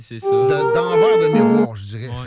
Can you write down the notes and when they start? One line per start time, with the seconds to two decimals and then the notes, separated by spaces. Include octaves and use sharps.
0.24 G4
0.59 A#4
0.88 A4
1.33 G#3 A#3